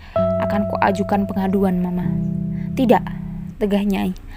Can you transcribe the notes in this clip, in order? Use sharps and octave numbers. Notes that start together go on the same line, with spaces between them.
G2 F#3 E5
E2 C3 E3 G3